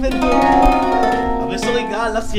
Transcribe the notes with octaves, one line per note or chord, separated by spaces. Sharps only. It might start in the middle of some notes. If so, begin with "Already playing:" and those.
Already playing: C4
F4
D#4
C#4
F#3
C4
D#4
F4
F#4
A#4
A4
A#3
A3